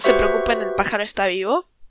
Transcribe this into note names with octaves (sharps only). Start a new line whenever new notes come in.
F#4 G4 B4 C5 E5 C#6